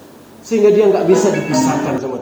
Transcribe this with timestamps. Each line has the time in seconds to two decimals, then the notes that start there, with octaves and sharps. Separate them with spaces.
0.99 E4
1.12 F#3 G#3 A#3 B4
1.33 G#6 C#7 E7
1.51 F2 C3 D#5 A#5
1.68 F#1 F2 C#3 D4 F#4
1.83 C3 E3 C4